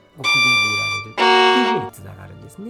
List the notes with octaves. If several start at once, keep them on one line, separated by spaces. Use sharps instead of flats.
D6
A#3 F#4